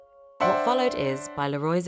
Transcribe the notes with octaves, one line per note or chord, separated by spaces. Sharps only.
D4 C5 E5 F#5 G5 C6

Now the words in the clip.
What followed is, by Leroy's